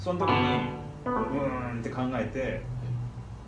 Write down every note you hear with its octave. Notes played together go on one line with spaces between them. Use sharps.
E3
B2 D3
B3
A3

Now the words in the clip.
その時にこううーんって考えて、